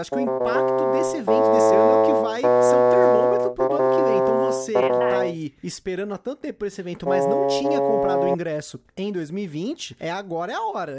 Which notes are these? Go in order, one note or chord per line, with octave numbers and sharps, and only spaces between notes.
C#3
C3
B2
C3
A2
B2
C3
C#3
C3
B2
C3
B2
C#3
C#3